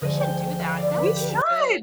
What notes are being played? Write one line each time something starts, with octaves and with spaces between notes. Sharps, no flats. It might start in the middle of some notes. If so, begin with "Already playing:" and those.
D2 D3 F3 G#3 D#5
G5
G5
F5
D5
B4
G4